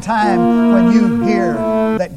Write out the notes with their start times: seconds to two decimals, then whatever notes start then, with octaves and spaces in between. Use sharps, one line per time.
0.22 A#3 F4
0.54 E4
1.22 F4
1.53 A3 E4